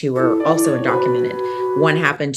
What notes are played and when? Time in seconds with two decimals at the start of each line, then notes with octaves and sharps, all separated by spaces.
0.16 E4 F#4 A4
0.40 D5
0.51 E4
0.57 D5
0.64 C#5
0.88 F#4 B4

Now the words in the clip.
who were also undocumented. One happened